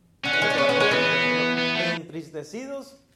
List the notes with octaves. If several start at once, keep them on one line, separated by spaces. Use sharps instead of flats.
D3 C#4
E3
G#3
D4
B3 C#4
B3 C#4
G#3 C#4
E3 B3
B3
A3